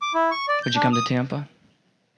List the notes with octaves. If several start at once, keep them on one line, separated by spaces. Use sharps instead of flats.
D6
E4
C#6
D5
G6
D4
D#6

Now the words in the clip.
Would you come to Tampa?